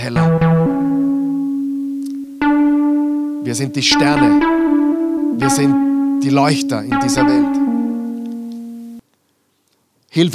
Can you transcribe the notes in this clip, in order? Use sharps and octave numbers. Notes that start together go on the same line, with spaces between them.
E3
E3
C#4
D4
D4
D4
E4
D4
E4
D4
A#3
C#4
C#4
D4
C#4
A#3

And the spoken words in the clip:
heller. Wir sind die Sterne. Wir sind die Leuchter in dieser Welt. Hilf